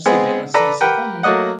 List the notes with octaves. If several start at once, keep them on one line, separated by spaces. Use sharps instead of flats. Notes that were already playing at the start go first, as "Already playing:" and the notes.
G#3 B3 C4 G#4
A4 B4 D5 A#5 B5
G4 A#4 B4 F#5 G5
F#3 A3 A#3 D#5 F#5